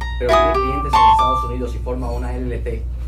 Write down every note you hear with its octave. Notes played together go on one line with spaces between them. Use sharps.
A#5
E4 F#4 G#5 D#6
G4
A5 A#5 C6 C#6
D6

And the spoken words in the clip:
pero tiene clientes en Estados Unidos y forma una LLT,